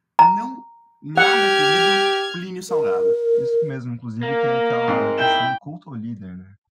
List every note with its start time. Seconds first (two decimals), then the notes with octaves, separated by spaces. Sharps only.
0.19 A#5
1.17 G4 F#5 F6 G#6
2.70 A#4
4.23 A#3 A#4
4.88 G#2 C4
5.18 E4 G5